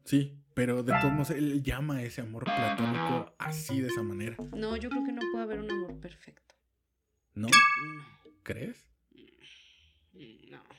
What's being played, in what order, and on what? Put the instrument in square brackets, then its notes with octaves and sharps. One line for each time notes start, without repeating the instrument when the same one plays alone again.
[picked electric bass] D2 C3 G3 [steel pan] E5 F5 A5
[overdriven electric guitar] G#3 F5
A#2
E2
[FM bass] D#3
A2
F4
G1
G#1
D2
C#4
F4
A1
F4
G#1
[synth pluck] D6 G#6 C#7 E7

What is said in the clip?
Sí, pero de todos modos, él llama a ese amor platónico así, de esa manera. No, yo creo que no puede haber un amor perfecto. ¿No? Yo, no, ¿Crees? no.